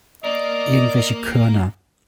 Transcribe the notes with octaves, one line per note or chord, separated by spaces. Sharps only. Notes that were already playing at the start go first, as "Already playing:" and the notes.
A#3 A#4 D5 D#5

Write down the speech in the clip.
irgendwelche Körner.